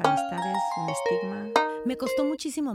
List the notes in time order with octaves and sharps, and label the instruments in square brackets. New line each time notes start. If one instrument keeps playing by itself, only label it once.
[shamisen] C#4 [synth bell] G5
[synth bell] F5
A#5
G#5
A#5
C6
C#5
A#4
[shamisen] D#4
[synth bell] C5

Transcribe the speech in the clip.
amistades, un estigma. Me costó muchísimo